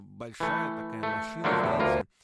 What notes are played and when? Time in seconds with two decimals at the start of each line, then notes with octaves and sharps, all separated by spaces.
0.40 E3 A3
1.03 A3
1.44 D3 F3 F#3 A3 A#3 D4
1.63 E2 A2
1.79 D2 A#3 F4